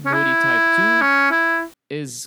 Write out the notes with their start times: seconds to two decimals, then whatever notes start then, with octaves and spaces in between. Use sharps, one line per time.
0.05 C#4
0.13 E4
1.01 C#4
1.31 E4